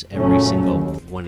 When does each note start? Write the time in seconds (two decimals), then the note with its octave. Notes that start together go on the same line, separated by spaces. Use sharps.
0.13 F#1 A#2 F#3 A3 C#4
0.66 D#2